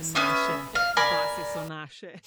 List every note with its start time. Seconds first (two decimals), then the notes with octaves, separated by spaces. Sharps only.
0.15 B3 C#4 E5
0.75 F5
0.97 A#4 D5 G#5 B5